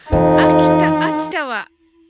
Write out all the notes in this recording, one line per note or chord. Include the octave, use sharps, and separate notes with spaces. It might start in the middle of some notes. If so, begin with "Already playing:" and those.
F2 E3 D#4